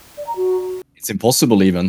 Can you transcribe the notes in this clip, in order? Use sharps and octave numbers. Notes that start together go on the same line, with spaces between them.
D5
A#5
F#4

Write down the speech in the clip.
It's impossible even.